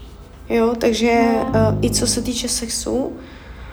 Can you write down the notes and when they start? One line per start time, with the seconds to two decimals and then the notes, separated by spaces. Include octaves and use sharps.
1.16 C4
1.51 G#1